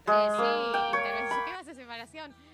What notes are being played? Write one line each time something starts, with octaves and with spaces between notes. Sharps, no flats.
G#3
A#3
G5
C#5
B5